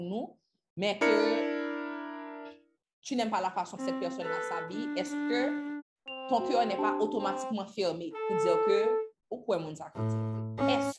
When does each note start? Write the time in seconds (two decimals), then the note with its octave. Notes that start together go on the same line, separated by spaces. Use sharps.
1.01 D4 E4 A#4 C#7
3.78 C4
4.22 A4 B4
4.71 D4
5.11 D4
6.08 C4 F7
6.40 F#4
6.78 D4 G4 A5
7.19 C4
8.14 A4
9.95 A2
10.58 C#4